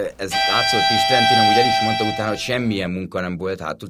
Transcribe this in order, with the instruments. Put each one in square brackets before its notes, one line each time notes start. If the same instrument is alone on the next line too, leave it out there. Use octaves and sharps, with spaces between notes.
[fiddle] E5 G5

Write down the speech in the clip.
ez látszott is, Trentin amúgy el is mondta utána, hogy semmilyen munka nem volt hátul,